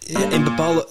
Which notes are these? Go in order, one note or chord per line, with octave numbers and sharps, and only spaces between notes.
G2
A#2